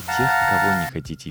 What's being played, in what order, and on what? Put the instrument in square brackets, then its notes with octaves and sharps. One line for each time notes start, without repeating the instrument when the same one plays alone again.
[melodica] F5 F#5 A5 A#5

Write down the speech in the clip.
тех, кого не хотите